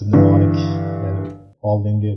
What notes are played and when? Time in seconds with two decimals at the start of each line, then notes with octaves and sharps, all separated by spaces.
0.13 G2 D3 E3